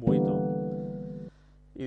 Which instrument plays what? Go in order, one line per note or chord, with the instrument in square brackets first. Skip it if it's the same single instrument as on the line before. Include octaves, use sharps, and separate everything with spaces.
[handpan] D3 E3 G3 A#3 B3